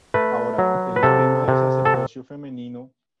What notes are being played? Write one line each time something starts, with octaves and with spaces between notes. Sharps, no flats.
A3 B4
F#3
B4
C3 A4
C3
A4